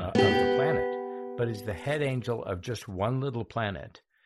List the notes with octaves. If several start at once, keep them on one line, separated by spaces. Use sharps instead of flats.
B3 G4